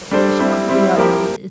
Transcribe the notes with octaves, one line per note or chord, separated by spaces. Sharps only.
G3 D4 A4 C5
G3 C4 E4
G3 C4 E4
F3 A#3 E4 G4 A#4